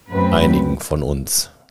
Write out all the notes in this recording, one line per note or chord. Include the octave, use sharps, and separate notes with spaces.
F#2 F#3 A3 C4 B4